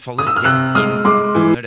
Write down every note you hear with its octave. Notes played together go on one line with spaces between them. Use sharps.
D#6
E6
F6
C3 E6 F#6
G#3 D#6 F6
G#3 C6 D6
E3